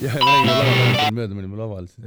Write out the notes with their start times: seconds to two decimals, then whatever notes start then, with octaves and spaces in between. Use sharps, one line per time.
0.23 F5 B5
0.44 A2 E5
0.61 B2 G3
0.94 D5 F#5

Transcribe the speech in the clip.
ja, ja ma nägin lava tagant, panin mööda, me olime laval,